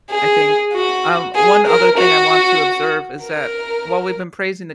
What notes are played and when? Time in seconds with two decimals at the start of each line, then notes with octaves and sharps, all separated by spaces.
0.10 G#4
0.73 F#4
1.35 G#4
1.67 A#4
1.98 F#4
3.24 A#4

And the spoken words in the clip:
I think. Um, one other thing I want to observe is that while we've been praising the